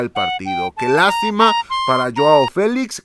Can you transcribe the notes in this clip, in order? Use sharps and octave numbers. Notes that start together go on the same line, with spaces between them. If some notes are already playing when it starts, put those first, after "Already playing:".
F#5
G5
A5
A#5
A#5
C6
A#5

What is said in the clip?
el partido. Qué lástima para Joao Félix